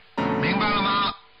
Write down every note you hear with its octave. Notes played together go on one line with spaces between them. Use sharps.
F2 B2 D3 A3 C#4 A#5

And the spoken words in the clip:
明白了吗？